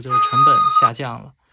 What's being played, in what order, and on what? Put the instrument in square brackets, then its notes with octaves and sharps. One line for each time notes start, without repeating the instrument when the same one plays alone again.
[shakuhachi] D#6